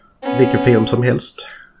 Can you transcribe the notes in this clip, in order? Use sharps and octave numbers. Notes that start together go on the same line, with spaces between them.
B3 C#4